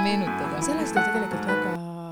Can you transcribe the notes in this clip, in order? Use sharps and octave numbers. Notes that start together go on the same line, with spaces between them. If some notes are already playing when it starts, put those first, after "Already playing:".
Already playing: E4 G#5
A3
F#2
E3
E4
A3
A3 F#5
F#3
G#2
D#3 B4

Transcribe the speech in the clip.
meenutada. sa elasid ju tegelikult väga